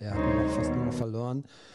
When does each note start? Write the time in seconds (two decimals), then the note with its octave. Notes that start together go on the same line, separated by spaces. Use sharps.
0.11 D2 C3 G3 D#4 C5 C#5
0.59 D#2 B2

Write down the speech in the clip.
Er hat nur noch fast nur noch verloren